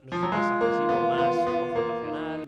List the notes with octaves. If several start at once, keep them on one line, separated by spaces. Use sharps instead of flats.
F3
F#3
G#3 F4
A#3
B3
B3
B3
A#3
D#4